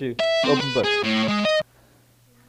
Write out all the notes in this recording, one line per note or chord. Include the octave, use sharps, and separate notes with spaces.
E5
C4
B4
G#4
A2
G#3
D#5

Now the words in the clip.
you. It's open book.